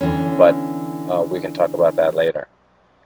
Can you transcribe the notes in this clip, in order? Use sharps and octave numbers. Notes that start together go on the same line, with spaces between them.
D3 E3 B3 C#4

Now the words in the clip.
but uh, we can talk about that later.